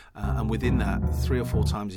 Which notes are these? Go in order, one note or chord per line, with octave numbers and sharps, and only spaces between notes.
C2
B1 E2 G#2 B2
D2 B2 F3
B2
D2 G#2 D3 F3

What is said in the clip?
Uh, and within that, three or four times